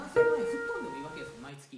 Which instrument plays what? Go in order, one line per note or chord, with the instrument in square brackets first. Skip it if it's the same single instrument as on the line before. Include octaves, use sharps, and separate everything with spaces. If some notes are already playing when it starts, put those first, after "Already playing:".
[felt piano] A#4